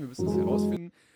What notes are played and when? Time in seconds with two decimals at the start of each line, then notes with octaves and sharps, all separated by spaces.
0.18 F#2 E3 F#3
0.26 G#3
0.34 F#3
0.52 G#3